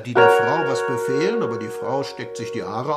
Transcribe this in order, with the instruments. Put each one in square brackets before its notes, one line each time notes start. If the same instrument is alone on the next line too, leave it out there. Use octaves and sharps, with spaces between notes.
[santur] F#4 A#4 C#5